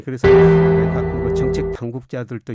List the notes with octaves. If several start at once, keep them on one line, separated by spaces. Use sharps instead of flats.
G#1 E2 E3 G4 B6